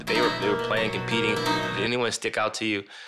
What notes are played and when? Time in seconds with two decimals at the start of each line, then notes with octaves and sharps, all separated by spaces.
0.07 F#3 E4
0.15 D#4
0.22 B2 E4
0.42 A#3
0.59 B2
0.77 F#3
0.93 B2
1.11 A#3
1.28 B2
1.36 E4
1.45 F#3 D#4
1.63 B2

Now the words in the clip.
They were they were playing, competing. Did anyone stick out to you